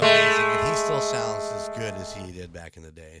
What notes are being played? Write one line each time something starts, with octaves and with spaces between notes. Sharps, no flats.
G#3 A3